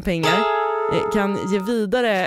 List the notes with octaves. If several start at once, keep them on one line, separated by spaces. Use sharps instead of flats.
G#4 A4 E5 A#5 D#6 F6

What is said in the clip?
pengar eh, kan ge vidare